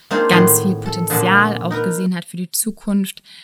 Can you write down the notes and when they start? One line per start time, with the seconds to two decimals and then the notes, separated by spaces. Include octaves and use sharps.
0.11 A#3 C4 D4 D#4 F4 G#4
0.31 A2 D#3 G#4 F#5 C6
0.86 A4
1.10 A#2 D3 F3 D4 F#5 A5
1.71 D#4 A#4 B4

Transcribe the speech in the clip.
ganz viel Potenzial auch gesehen hat für die Zukunft,